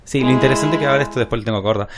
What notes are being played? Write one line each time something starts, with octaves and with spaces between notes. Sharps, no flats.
G#3 E4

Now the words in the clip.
lo interesante que ahora esto después lo tengo que acordar.